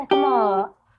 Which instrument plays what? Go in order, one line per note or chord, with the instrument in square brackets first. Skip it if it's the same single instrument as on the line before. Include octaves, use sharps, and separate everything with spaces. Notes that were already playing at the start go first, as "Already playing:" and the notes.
[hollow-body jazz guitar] G4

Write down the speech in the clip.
es como